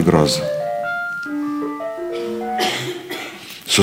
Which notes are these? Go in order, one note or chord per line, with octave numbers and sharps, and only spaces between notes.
C5
D5
F5
F6
D4
D6
A4
E5
F4
A#4
A3
F#5